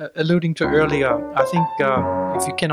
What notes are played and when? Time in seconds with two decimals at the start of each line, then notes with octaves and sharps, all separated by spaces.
0.64 C#2
0.91 A#4
1.10 D4
1.39 C5
1.56 A5
1.79 G#3
1.96 F#2
2.35 F#4